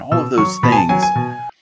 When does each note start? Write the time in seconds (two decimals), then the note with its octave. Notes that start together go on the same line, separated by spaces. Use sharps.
0.12 B2 E6
0.38 F#3 C#6
0.63 B2 B5
0.72 G#5
0.77 A5
0.89 F#3 G#5
1.03 G#5
1.16 B2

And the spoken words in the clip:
all of those things,